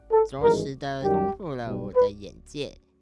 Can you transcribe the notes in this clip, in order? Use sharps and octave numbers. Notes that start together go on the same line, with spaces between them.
A4
G#1 G2 E3 G#3 A#4
F#2 D#3 G3 G4
B1 B2 G3
B4